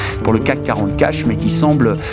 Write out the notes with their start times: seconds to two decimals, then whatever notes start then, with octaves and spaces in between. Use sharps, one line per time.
0.21 A2
0.31 A#2
0.40 C#3
0.51 D3
1.09 D#3
1.39 E3
1.67 D#3